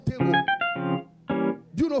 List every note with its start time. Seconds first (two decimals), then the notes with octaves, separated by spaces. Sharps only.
0.20 C#3 F3
0.34 G#5
0.48 G5
0.61 F5
0.76 C#3 F3 C4
1.30 E3 G3 A#3 C#4